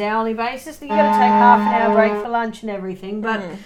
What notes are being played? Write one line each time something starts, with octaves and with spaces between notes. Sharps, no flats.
G#3 A5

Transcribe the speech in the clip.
hourly basis. You got to take half an hour break for lunch and everything, but